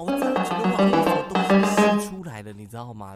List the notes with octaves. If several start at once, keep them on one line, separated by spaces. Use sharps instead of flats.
C#4
C4
F#3
F3
F#3
G3
E3
F3
F#3
G3
G#3
G#3